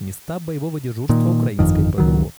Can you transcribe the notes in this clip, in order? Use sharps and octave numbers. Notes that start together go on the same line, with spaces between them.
A#2 D#3
G1 F2 D#3
C#2 D#3 F#3